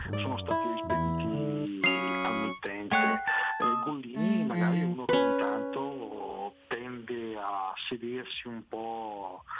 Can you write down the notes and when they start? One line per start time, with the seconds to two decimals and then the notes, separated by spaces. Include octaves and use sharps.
0.13 D5
0.51 E4
0.90 E2 E4
1.28 D3
1.84 F#3 C#4 F5 B5 C#6 D#6 C7 F7
2.91 G#3 A3 C#5 F#5 G5 F#6
3.28 A5
3.62 A#3 D#6
4.14 A3
4.50 F3
5.09 C#4 B4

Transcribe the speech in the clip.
sono stati rispediti al mittente. Eh, Gollini magari è uno che ogni tanto tende a sedersi un po'